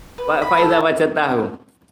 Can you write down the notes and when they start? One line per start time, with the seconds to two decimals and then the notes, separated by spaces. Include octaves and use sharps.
0.18 B4
0.42 B5
0.57 A4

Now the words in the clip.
faida wajah tahu